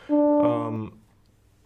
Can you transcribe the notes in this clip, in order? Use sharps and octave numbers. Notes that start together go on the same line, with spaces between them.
D4